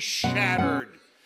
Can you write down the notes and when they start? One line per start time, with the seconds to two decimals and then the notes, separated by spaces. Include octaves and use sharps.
0.24 B2 G#3 C#4 F#5
0.58 B2 G#3 C#4 F#5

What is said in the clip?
shattered,